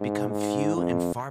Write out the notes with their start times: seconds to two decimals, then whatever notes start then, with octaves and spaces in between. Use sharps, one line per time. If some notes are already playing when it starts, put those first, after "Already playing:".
Already playing: G#2
0.30 G#2
0.77 F2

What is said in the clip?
become few and far